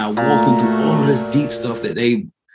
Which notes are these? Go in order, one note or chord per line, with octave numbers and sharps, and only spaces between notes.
A#2 A3 F#4